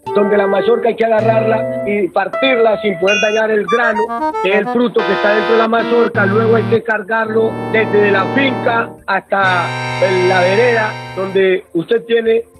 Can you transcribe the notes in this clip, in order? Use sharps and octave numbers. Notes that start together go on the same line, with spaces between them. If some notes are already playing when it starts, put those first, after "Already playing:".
G4 A4
B2 A#3 C4 E5
E5
F#6 D#7 F7
D6
D#5
A#5
A#3
D#4
A4
G3
B3
F4 B4 D#5 G5 A5
A#3 E4
A#2 G3
A#2 D#3 F#3 G3 D4 A4
B2 A4 C5 G5 A#5